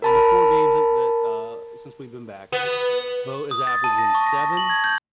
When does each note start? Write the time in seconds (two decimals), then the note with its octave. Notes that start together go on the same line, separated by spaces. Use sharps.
0.02 A#4 A5 B5
2.52 B3
3.51 D#6
3.67 A6
3.84 A5
3.98 A#6
4.15 C#6
4.27 A#6
4.39 A#6
4.57 F#7
4.70 G#6
4.84 G6